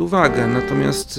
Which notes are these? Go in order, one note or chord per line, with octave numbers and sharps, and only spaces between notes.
F#3 A3 D4 F#4 G4 A#4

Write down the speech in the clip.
uwagę, natomiast